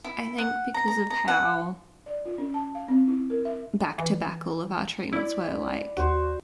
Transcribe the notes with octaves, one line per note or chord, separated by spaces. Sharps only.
E4
F#5
A#5
A#5
A#5
F#5
D5
F4
C#4
A5
F5
C4
E4
A#4
E5
E3
E4 D5 B5 D6
D#2 F#4 C5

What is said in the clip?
I think because of how back to back all of our treatments were, like,